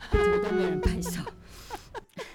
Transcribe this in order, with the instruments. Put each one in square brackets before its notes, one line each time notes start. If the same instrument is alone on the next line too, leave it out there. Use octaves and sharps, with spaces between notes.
[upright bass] F#3 [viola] G#4
[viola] F#4
[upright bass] F3